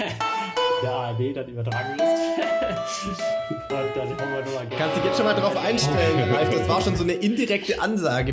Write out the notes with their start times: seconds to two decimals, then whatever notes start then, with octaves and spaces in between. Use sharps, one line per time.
0.20 A4
0.57 B4
1.72 G5
1.99 E4
2.42 E5
2.76 D5
3.19 E5
3.70 G#4
4.19 D#4
4.71 A#2 D3 C#4
5.55 F#3 F#4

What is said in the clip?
in der ARD dann übertragen wirst. Und dann holen wir nochmal Kannst dich jetzt schon mal drauf einstellen, oh. Ralf. Das war schon so eine indirekte Ansage.